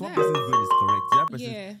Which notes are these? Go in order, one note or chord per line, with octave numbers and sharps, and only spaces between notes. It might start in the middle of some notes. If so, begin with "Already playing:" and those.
F#4 A#4 C#5 D#6
D6
C#6
C6
C#6
C#6